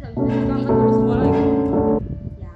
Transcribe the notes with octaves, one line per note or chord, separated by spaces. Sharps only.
B2 A3 C#4
B2 A3 C#4
F#2 D3 A3 C#4
F#2 D3 A3 C#4